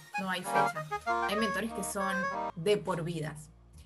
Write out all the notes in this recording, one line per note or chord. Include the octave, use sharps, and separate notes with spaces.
G#5
G3 A#3 C#4
G5
F5
D#5
G#4
A#3 F4 F5
G5
D#5
C#5
A#3 D#4
C#5
C5
C#5
G3 A#3 D#4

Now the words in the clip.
no hay fecha. Hay mentores que son de por vidas.